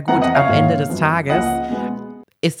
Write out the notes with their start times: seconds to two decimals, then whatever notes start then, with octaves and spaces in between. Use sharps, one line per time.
0.08 F2 F3 B3 F#5 A#5
0.21 D#5 F#5
0.35 C#5 F5
0.49 G#2 D#3 A#3 C#4
0.89 F#2 F3 B3
1.29 C#2 C#3 F3 A#3 D#5 F#5
1.69 B2 G#3 B3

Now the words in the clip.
gut, am Ende des Tages ist